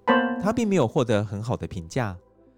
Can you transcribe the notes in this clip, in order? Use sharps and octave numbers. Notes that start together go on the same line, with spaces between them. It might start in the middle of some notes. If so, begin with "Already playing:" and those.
A#3 B3 C5 C#5 A5 B5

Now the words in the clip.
他并没有获得很好的评价，